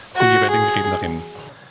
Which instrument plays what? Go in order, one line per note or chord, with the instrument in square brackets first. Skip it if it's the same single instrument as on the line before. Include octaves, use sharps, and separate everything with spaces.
[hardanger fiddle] F#4
G#4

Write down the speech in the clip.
der jeweiligen Rednerin.